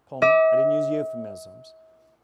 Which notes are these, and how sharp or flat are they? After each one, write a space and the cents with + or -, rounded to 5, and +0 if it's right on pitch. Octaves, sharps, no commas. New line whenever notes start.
E5 -45 D6 +0